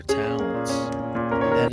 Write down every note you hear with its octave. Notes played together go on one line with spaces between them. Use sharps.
C#4 G#4
C#4
A#3
A#2
C#4
C#4
A#2
A#2
C#4 A#4
D#3 C#5
A#4